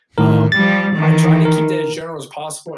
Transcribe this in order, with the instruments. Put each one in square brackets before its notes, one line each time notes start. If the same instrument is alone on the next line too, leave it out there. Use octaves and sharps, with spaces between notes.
[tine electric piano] A2 D#3 A#4
[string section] F3 G3 [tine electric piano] A6
[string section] D#3 E3
[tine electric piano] A#4